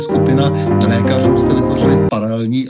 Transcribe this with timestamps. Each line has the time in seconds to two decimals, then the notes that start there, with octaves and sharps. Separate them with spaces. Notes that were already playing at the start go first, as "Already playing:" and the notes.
Already playing: A#4
0.09 G2 D#3 G3
0.66 G2 G3 F4
1.04 C4
1.24 C2 A#2 G3 F4
1.43 D#4
1.62 C4
1.81 G2 D#3 G3 A#4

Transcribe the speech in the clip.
skupina lékařů, jste vytvořili paralelní